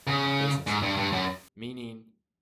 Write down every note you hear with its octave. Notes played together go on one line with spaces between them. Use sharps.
C#3
G#2
G2
G2
F#2